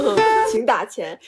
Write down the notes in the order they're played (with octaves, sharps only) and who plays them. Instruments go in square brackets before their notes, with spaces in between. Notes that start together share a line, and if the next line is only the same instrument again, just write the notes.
[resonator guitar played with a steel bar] A4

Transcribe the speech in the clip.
请打钱。